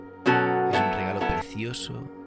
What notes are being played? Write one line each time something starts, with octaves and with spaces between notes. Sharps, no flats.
B2 F#3 C#4 F#4 A4
F#3 B3 E4 A4
F#3 B3 E4 A4